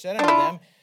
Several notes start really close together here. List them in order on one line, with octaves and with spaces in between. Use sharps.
D4 F4 E4